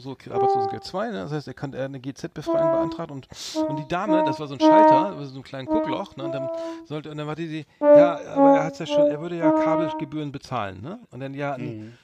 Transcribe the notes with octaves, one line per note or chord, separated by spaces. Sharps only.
G4
E4
D#4
D#4
D#4
D#4
E4
D4
C#4
D4
D#4